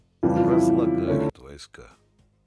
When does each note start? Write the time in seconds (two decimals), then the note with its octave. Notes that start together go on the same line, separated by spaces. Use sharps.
0.23 F2 C#3 E3 G3 F4
0.37 F4
0.51 E4
1.08 D3 A3 C#4